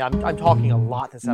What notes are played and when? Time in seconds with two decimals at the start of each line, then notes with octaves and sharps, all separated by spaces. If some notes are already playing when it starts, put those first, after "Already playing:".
0.12 G#3
0.46 A#2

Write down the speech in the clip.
I'm I'm talking a lot this episode.